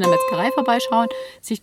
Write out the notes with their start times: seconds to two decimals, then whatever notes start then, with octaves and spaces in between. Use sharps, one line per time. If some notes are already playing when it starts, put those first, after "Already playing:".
0.04 C5